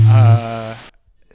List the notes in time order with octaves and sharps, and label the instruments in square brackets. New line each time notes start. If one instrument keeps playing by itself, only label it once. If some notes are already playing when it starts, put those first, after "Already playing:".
Already playing: [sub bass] A2